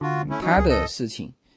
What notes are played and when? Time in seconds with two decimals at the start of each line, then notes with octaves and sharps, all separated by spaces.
0.01 D3 F4 F#4
0.30 A3 C#4 E4
0.42 F#3 C#4 D#4
0.57 C#2 G#4
0.69 A4 D#5